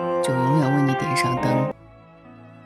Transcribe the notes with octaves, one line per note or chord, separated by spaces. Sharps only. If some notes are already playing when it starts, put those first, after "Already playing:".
Already playing: F3 C4
A#4
G4
G4
F4
D3 G#3 C4 D#4